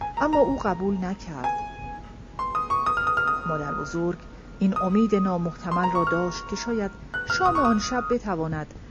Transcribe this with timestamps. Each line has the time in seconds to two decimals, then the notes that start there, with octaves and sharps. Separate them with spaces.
0.01 G#5
0.17 A#5
0.33 A#5
1.44 G#5
2.39 C6
2.55 D#6
2.70 C#6
2.86 D#6
2.97 F6
3.07 D#6
3.17 F6
3.27 D#6
4.76 D#6
5.71 C6
5.83 A#5
5.95 C#6
6.07 F6
7.14 F#6
7.30 F6
7.46 D#6
7.55 C#6
7.65 D#6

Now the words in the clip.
اما او قبول نکرد. مادر بزرگ این امید نامحتمل را داشت که شاید شام آن شب بتواند